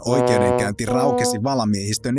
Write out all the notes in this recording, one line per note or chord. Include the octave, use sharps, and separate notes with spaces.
B2
B3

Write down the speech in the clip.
oikeudenkäynti raukesi valamiehistön